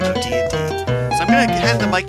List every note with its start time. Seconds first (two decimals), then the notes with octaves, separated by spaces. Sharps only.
0.01 F#3
0.15 B3
0.32 E5
0.53 D#3
0.70 G4
0.87 B2
1.11 G#5
1.28 A#3
1.48 F3
1.63 A#2
1.80 G#2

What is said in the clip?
about D and D, so I'm gonna hand the mic